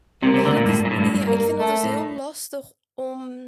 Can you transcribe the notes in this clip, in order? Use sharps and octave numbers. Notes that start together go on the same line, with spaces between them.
C2 C3 A#3
C2 C3
D2 D3
A#2
G2
A2
G2
A#2
A2
G2
A2
G2
A#3
A3
A2